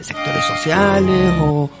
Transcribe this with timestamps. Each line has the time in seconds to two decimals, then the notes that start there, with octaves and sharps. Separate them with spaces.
0.14 D4 D#5 F5 G5 D6
0.73 F#2 D#3 F4 G#4 C5
1.05 C#2 D5 D#5 A5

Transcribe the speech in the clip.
sectores sociales o,